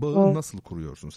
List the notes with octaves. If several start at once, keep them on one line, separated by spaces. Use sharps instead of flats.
G3